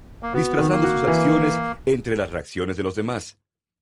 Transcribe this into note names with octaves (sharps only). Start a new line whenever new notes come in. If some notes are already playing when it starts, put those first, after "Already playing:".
A#3
B3 F#4
D#3
A#3
F#4
E3